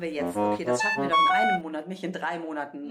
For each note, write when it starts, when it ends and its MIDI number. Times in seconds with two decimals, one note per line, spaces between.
0.18 0.30 41
0.34 0.54 44
0.66 0.75 47
0.80 0.95 81
0.97 1.07 49
1.12 1.29 85
1.30 1.55 78